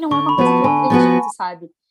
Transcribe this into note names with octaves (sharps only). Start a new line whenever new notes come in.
D3 C#6
B5
F3 B3 F#4 B4
A5
D3 G#5
F3 B3 F#4 B4